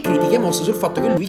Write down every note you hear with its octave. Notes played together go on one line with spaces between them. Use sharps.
F3 A3 D4
F3 C4 G4